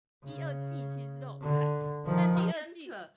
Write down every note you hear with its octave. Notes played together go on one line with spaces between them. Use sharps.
C#3
D3
D#3 F3